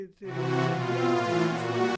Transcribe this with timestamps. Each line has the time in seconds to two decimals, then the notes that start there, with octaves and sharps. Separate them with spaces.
0.23 C3 E3 F#4
0.62 B2 F4
1.01 A2 E3 F4
1.41 A#2 F#4